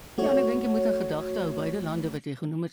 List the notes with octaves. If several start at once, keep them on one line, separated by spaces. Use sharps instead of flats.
A3 F#4 C#5